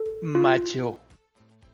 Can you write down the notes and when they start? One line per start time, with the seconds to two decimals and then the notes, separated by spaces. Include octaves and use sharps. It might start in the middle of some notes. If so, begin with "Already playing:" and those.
Already playing: A4
0.35 F4